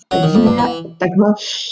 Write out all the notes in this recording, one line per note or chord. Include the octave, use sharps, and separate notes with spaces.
F#3
D#3
F2
G2
E3